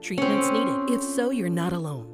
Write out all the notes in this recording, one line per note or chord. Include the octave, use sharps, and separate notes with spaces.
C4 C#4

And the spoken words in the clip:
treatment's needed. If so, you're not alone.